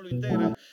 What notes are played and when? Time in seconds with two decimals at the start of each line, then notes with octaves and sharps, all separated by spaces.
0.11 B2
0.30 F#3 A3 E4